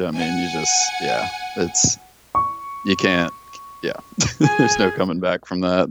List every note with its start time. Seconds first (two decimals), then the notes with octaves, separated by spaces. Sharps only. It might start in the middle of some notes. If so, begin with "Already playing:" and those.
0.14 F#5 G#5
2.35 C#6
4.44 G#4 G#5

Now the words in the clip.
I mean, you just yeah, it's you can't. Yeah, there's no coming back from that.